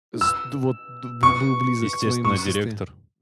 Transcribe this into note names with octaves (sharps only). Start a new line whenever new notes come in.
E6
C#6
C#6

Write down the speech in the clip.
Вот был близок к Естественно, твоему состоянию.